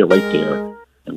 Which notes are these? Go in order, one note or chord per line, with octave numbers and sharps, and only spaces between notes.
G#3 A#4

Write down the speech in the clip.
are right there, and